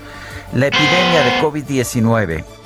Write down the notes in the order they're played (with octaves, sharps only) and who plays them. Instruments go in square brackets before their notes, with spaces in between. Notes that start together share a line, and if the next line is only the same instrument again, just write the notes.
[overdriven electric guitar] B3 C5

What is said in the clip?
La epidemia de COVID-19